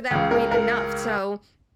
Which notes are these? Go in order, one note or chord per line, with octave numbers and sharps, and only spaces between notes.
C#2 C#3
A#4
A#4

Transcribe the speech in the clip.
that point enough so